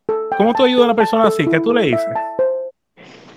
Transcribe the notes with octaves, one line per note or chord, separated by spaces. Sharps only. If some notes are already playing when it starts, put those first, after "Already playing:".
A4
G5
A5
A4
A5
A4
E4
A4
E5
A5
C5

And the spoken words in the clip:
¿cómo tú ayudas a una persona así? ¿Qué tú le dices?